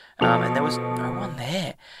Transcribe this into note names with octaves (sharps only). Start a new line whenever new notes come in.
B2 F3 A4 F7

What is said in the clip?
um, and there was no one there.